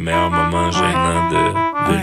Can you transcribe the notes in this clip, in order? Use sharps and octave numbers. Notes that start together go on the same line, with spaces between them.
E4
D4
E4
D4
C4
E4
E4
E4
D4